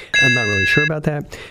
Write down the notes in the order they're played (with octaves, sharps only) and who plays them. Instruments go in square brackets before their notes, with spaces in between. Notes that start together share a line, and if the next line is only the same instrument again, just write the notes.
[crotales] G#6 C7 E7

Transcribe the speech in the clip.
I'm not really sure about that.